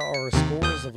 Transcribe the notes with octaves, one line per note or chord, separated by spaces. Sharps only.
B6
C#7
D#2 C3 D#3
D#2 D#6 G6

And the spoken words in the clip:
are scores of